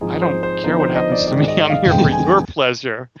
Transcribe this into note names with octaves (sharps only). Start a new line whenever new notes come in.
G#2 F3 C4 D#4 G#4
C5
C5
D3 F3 B3 D#4 C5
C5
D#5
D5
G#2 D#3 G#3 D5
D#5
F5
F2 D3 G#3 B3 G5
G#5